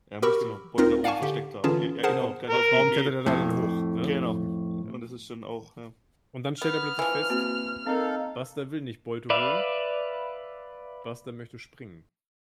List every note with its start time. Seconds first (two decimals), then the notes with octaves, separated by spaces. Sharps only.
0.22 F#4 G4 A#4 B5 C#6 E6
0.78 C#2 C4 D#4 F4 A#4 A#6
1.04 D5 F5 F#5 G#5 A5 C#6
1.22 D3 G4
1.64 D3 E3 C#4 F4 G#4 A5
2.03 G#4 A#4 C5 F#5 A5
2.50 A#4
3.26 F2 A2
6.62 B3 F6
6.99 E3 F3
7.30 A#3 C4 F#4
7.86 C4 D#4 A4 A#4 F5
9.30 B4 D5 E5 F5